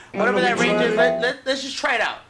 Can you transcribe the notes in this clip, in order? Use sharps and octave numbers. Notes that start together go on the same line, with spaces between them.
G3
E2 F3 G#4
E5 G5